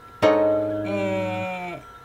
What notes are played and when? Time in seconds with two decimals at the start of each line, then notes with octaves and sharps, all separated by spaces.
0.22 G#2 D4 D#4 A4 C#5 D#5